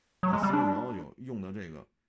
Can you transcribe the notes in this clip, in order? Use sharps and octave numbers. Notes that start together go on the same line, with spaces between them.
F#3
G#3
G3
D4